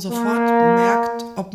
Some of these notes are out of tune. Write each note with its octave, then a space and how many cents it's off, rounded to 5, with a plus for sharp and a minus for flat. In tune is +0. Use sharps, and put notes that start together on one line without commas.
A#3 +5